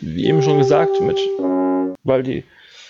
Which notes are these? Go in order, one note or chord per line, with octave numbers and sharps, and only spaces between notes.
G4
F#2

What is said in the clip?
wie eben schon gesagt, mit, weil die